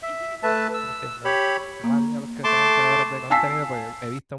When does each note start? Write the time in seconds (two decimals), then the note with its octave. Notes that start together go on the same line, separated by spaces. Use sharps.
0.03 E5
0.43 A3 B4 E5 A5
0.74 E6
1.25 G4 C#5 B5
1.84 A#3
2.44 A3 A5 C6 D6
3.30 F5 G#5 A5 E6 B6 C7